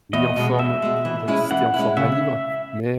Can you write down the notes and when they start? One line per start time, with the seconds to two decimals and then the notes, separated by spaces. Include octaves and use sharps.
0.13 E2 D#5
0.36 B2 G#3
0.59 E2 E5
0.82 B2 G#3
1.05 E3
1.28 G#3 C#4 E4
1.51 E3 F#5
1.74 G#3 C#4 E4
1.97 C#3 E5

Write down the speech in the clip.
mis en forme pour exister en format livre, mais